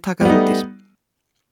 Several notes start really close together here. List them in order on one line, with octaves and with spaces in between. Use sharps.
G3 B3 D#4 A3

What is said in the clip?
taka undir.